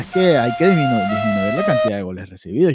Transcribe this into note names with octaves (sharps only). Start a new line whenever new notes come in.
F5
F5
E5
D#5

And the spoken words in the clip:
es que hay que disminuir, disminuir, la cantidad de goles recibidos.